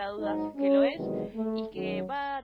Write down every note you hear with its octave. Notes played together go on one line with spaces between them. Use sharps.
G#2 F#3 D#4
C#4
E2 C3 D#3 F#3 G#3
A3
F#2 D#3 F#3